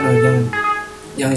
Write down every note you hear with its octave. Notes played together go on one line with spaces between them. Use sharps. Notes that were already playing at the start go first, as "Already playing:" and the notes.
Already playing: A4
G#4
G#4